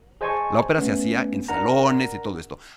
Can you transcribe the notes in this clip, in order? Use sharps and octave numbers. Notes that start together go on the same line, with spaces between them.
G#4 C5 D#5 G#5 A5 C#6
A3 B3 C#4
D4 A#4 F#5 A#5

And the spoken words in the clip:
La ópera se hacía en salones y todo esto.